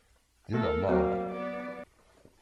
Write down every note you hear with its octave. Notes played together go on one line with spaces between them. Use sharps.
A3 A4 A#4
F#3 G3 A#3 C4
B3 D5